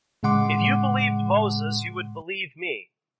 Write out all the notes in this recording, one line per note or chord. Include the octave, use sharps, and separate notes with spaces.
A2 C#3 G#3 F#5 C6 D6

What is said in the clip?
If you believed Moses, you would believe me,